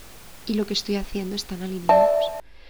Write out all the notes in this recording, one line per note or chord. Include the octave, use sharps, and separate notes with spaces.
D5 E5 A5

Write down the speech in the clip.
y lo que estoy haciendo están alineados.